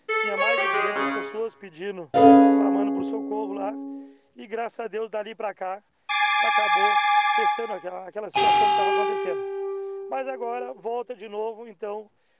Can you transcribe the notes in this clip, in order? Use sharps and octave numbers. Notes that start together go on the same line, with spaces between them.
A4
C#5
G4
G#3
C#3
C#4 G#4 A4 B4 D#5 F5
G#5 D6 A6 C7
G4 G#5